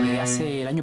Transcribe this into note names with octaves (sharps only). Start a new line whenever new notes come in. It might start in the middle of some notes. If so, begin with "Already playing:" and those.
Already playing: B2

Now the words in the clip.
desde hace el año